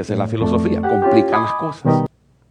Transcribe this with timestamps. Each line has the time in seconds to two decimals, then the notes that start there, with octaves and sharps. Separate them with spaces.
0.09 A2
0.41 F2 A3 D5
0.83 G4 F#5
1.02 C#4 F4 G4
1.32 D#5 G#5 B5 D6 D#6
1.85 B2 D#3 G3 G4 A#4 D#5